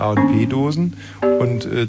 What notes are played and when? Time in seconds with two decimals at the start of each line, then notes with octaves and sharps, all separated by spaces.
0.17 D#3 A#3 B3 C#4 D4
1.22 B3 G4 D5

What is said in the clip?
A und P-Dosen. Und äh,